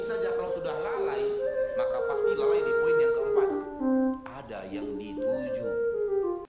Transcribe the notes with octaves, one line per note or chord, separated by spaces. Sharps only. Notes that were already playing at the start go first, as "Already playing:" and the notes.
Already playing: A#4
C5
C5
A#4
G4
G#4
C5
D5
C5
D5
C5
A#4
G#4
A#4
G#4
A#4
G#4
G4
D4
C4
D4
G#4
D4
D4
C5
D5
C5
C5
A#4
G#4
G4
F4